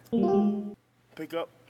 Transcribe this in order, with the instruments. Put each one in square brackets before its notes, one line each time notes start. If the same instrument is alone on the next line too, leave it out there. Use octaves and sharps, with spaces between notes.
[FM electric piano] A#3
G3
F4
G4
G#3